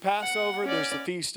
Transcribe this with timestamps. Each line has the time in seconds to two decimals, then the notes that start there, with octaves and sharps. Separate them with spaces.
0.22 F#5
0.64 C#4 D5